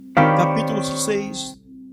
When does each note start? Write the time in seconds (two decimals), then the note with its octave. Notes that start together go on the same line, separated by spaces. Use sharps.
0.17 D#3 C4 G4 C#5 D5 F5 B5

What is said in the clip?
Capítulo 6,